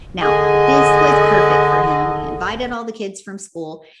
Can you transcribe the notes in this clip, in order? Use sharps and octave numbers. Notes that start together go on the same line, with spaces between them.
D3 G#4 D#5